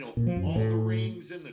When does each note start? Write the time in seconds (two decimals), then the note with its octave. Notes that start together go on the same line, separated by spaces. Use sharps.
0.17 A#2
0.27 F3
0.36 F#2
0.46 E3
0.56 A2